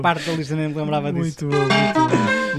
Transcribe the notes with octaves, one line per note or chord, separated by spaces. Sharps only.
G4
G3
D#4
G2
C5